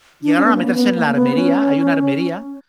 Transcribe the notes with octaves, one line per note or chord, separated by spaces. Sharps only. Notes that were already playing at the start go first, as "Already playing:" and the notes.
D4
C#4
B3
A#3
B3
B3
A#3
A#3
B3
C#4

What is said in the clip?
Llegaron a meterse en la armería, hay una armería